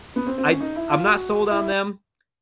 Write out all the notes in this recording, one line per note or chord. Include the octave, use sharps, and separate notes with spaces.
B3
C4
C4
C#4
D#4
E4
F4
F#4
E4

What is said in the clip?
I I'm not sold on them.